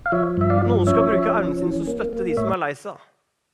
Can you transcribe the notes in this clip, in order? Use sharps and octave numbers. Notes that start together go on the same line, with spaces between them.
F5
F3 C#5 E5
G2 E5
D5 F5
F3
C#4 C#5 E5
F3
C#4
E3
A#3
A#3
A2 C#5 E5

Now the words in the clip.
Noen skal bruke armene sine til å støtte de som er lei seg.